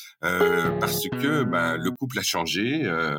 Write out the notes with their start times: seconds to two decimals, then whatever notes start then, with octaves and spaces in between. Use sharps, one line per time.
0.41 G#4
0.65 D1 F3
1.12 B2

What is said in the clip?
euh, parce que ben, le couple a changé.